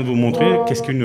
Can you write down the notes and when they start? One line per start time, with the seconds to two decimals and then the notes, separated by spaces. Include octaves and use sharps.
0.19 D#3
0.25 C#3
0.30 E3
0.35 A#3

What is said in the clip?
de vous montrer qu'est-ce qu'une